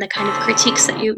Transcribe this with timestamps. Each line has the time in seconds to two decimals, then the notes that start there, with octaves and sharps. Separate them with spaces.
0.16 D#2 C#3 A4 C5 D5